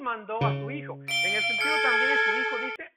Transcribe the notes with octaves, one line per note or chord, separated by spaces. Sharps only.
C#3
F5 D7 G7
A4 F6 G#6 C#7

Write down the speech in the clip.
mandó a su hijo. En el sentido también de su hijo dice